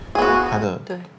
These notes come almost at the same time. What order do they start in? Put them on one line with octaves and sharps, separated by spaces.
G#4 B3 F#4